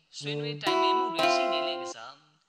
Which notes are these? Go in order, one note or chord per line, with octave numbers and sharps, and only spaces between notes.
D3
E4 F#4
C4 F4 E5